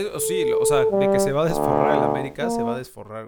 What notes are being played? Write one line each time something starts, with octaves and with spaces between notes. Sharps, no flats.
A4
G3
D2
A#3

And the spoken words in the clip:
sí, o sea, de que se va a desforrar el América, se va a desforrar,